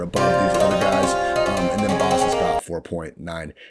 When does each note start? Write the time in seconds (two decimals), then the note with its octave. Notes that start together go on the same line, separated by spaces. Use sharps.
0.16 C3 G3 F4
0.54 F4
0.60 D#4
0.71 D#4
0.81 C#4
0.92 C#4
1.03 F4
1.36 D#4
1.46 C#4
1.57 C4
1.78 C4
1.89 C#3 F3 G#3 C#4
2.00 C#4
2.11 C4
2.21 C#4
2.32 A#3